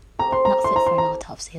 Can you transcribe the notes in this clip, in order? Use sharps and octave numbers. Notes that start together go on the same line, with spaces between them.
A3 C4 G4 A#5
C6
A#5
E4 A4 C5 E5 C6
A#5
C6
A#5